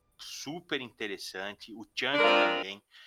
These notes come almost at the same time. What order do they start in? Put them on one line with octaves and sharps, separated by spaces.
D4 G#3 A#4 F4 C4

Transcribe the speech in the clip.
super interessante. O Chunk também,